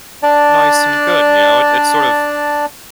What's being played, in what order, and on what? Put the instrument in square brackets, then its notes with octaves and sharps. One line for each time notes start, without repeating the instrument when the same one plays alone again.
[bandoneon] D4 D5 A5